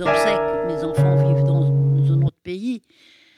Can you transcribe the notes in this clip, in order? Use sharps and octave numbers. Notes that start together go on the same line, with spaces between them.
D4 A#4 D5 E5 G#5 A#5
C#3